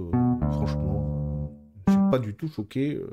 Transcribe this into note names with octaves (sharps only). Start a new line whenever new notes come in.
B2
D2
G3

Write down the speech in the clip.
Euh, franchement, euh, je ne suis pas du tout choqué.